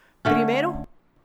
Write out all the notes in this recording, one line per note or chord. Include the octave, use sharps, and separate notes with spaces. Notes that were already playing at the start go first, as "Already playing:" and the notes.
D3 A3 C#4